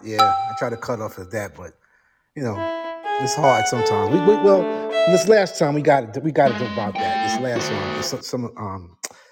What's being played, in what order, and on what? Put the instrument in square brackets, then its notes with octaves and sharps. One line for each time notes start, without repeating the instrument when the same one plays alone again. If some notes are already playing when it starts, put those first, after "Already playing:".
[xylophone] G5 E6
[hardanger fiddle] E4
G#4
F#5
A4
D4
A3
E5
[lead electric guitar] G#3
A3 G5
F#4 C5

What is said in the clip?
Yeah, I try to cut off at that, but you know, it's hard sometimes. We, we well, this last time we got we got to do about that. This last um, it's some, some um,